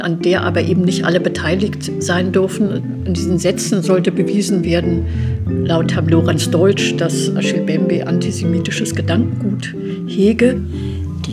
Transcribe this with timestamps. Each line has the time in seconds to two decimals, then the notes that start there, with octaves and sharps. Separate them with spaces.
0.04 F3
0.21 A3 D4 F4
0.37 G2
0.53 E3 A3
0.70 E3
0.86 G3 C4 G4
1.03 D3
1.19 G3 D4 F4 A4
1.36 F2
1.52 D3 G3 C4
1.69 D3
1.85 F3 B3 D4 G4
2.01 G2
2.18 F3 B3 F4
2.34 D3
2.51 F3 A3 D4 A4
2.67 B2
2.84 A3 C4
3.00 F2
3.17 E3 G3 C4 E4
3.33 D3
3.50 A3 C4 F4
3.66 E3
3.82 G3 D4 A4
3.99 F3
4.15 C4 E4 G4 B4
4.32 F3
4.49 A3 E4
4.64 E2
4.81 B2 B3 E4 A4
4.98 E2
5.14 B2 A3
5.30 G2
5.47 F3 C4 G4
5.63 C3
5.80 F3 A3 D4
5.96 G2
6.13 F3 B3 F4 B4
6.29 A2
6.46 F3 B3
6.62 D3
6.78 A3 C4 F4 A4
6.95 D3
7.12 F3 C4 G4
7.28 G3
7.44 D4 A4 C5
7.60 G3
7.77 C4 G4 C5
7.93 C3
8.10 F3 B3 F4 A4
8.26 G2
8.43 F3 A3 E4 B4
8.59 D3
8.76 A3 E4 B4
8.92 G2
9.09 F3 C4 E4
9.25 B2
9.41 A3 C4
9.58 E3
9.74 G3 D4 G4
9.91 F3
10.07 B3 F4
10.24 E2
10.40 D3 G3 B3 F4
10.57 E2
10.73 B2 G3 D4 G4
10.90 F2
11.06 D3 F3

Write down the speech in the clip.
an der aber eben nicht alle beteiligt sein dürfen. In diesen Sätzen sollte bewiesen werden, laut Herrn Lorenz Deutsch, dass Achille Bembe antisemitisches Gedankengut hege. Die